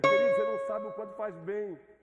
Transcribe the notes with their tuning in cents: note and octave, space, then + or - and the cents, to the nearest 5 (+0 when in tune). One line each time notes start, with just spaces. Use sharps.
C#5 -15